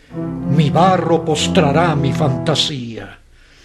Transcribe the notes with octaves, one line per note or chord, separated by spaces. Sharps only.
C2 C3 E3
D3 F3
E2 B2
E3
F2 C3 E3
D3
E2 B2 E3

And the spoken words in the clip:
mi barro postrará mi fantasía,